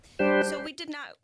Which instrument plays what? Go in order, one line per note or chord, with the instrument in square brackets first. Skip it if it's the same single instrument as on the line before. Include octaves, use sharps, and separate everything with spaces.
[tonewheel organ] G3 D4 G4 C5